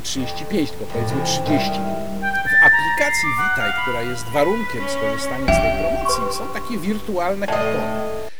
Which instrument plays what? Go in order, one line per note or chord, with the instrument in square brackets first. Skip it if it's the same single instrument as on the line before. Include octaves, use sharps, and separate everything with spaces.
[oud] F2
F2 A2
C3 E3 F3
D#3 G3 E4
[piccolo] G5
G5
A6
A#5
C7
D6
F#5
F5
B5
[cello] B4
C#4
[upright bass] D4 [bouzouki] G4 [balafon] E5
[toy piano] B4 C6 C#6
[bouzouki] A2 D#5 [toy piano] D5 A5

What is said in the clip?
35, tylko powiedzmy 30 litrów. W aplikacji Witaj, która jest warunkiem skorzystania z tej promocji, są takie wirtualne kupony.